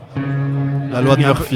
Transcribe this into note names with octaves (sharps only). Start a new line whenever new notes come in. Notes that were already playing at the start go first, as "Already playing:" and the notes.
C#3
D3